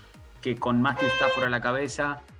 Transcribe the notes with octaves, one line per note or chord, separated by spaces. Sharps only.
C5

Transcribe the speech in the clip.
que con Matthew Stafford a la cabeza,